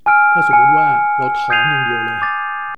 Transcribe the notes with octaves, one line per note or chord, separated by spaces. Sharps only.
G#5 E6 F6 D7
G#5 C#7
D#6 G6 G#6 C7 D#7 F7
D6 A6